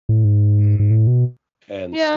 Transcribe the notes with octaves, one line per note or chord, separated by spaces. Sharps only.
A2
G#2
G#2
A2
B2